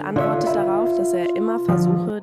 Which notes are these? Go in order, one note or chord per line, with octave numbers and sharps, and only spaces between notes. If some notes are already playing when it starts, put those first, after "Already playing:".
D3 F4 C#5 E5
B4 E5
D3 F3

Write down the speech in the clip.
antwortet darauf, dass er immer versuche,